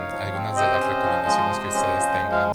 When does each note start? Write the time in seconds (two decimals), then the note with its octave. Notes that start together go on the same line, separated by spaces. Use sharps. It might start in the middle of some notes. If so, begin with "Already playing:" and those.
Already playing: D#4 C#5 F5
0.10 F3
0.34 C4
0.56 C3 C5 D#5
0.80 C#4
1.04 F3
1.27 G#3
1.50 C3
1.74 C#4
1.97 F3
2.20 G#3
2.32 F5